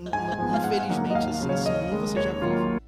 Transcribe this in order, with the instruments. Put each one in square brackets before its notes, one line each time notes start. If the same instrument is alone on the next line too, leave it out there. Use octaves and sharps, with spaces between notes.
[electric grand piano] G#2 G#5
F3 G#3 B3
F5
G#2 F#5
F#3 A#3 D#4
D#5
D#2 F5
C#3 F#3
C#5
D#2 D#5
D#3 G#3 C#4
D#2 C#5
D#3 F#3 A#3 F4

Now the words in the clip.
Infelizmente, assim, esse mundo você já vive.